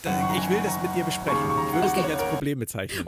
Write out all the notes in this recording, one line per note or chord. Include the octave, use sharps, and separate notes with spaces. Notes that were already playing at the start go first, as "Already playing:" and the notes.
F#1 F#2 D#3 F#5
C#6
A#5
G#5
A#5
D#2 C#3 C#6
C#6
A#5
F#5
C#5
A#4